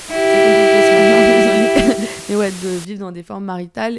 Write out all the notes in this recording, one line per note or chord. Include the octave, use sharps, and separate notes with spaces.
E4 G4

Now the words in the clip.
c'est compliqué ce matin, désolé. Mais ouais, de vivre dans des formes maritales.